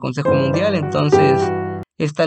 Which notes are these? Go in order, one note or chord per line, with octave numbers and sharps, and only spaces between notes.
G2 E3 C5
D5
F#4
G2 E3 G4
F#4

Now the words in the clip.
Consejo Mundial, entonces esta